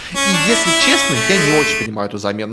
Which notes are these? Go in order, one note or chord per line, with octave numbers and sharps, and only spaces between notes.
C#4
D4
E4
E4
C#4
A3
G#3
A3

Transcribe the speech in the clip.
И, если честно, я не очень понимаю эту замену.